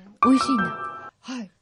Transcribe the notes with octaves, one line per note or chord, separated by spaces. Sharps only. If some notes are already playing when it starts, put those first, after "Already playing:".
D6
E6
G6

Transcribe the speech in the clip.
美味しいんだ。はい。